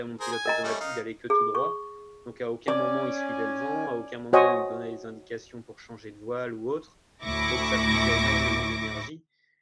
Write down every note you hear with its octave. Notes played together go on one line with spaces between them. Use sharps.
G#4 A#4 C5
G#5
A#4 D#5 A#5
G3 A3 C#4
D#4 F5
G#4
C#6
C#4 D5 G#5
F#4 C5 C#5 D#5 G#5
D2 A2 E4 C#6 D6 A#6